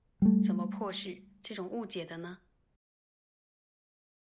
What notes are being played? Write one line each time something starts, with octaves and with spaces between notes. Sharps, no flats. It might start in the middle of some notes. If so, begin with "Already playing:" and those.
G3 A3